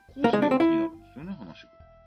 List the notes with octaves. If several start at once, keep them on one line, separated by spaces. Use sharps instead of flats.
A#3
G#3
D4
C4
E4